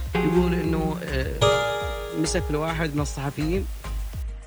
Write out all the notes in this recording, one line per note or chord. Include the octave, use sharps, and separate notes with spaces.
F3 F#3 G4 G#4
G#4 A#4 D5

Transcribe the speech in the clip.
يقول إنه آه، مسك له واحد من الصحفيين